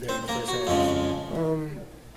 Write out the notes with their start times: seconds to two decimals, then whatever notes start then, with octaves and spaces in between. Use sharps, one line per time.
0.09 C4 C5
0.28 A#3 A#4
0.48 F#4
0.67 F2 C#3 F3 G#3 F4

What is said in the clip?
there in the first half? Um,